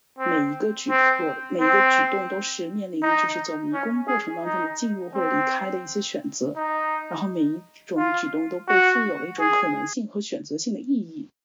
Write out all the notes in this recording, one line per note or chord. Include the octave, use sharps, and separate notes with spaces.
C4
C4
C4
D#4
C#4
G#4
D#4
C4
D#4
F4
F#4
G#4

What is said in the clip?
每一个举措，每一个举动都是面临就是走迷宫过程当中的进入或者离开的一些选择，然后每一种举动都被赋有了一种可能性和选择性的意义，